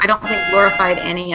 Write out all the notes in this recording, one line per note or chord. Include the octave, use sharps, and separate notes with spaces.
F5 G#5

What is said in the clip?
i don't think glorified any